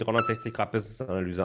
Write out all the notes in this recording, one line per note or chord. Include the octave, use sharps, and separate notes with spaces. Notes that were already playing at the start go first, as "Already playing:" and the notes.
E6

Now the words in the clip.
360-Grad-Business-Analyse